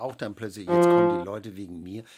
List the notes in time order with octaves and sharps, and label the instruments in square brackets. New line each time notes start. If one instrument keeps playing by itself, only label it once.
[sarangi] F3